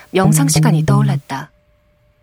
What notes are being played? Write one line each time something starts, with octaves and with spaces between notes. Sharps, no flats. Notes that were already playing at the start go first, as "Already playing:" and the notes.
D#3
D#3
C#3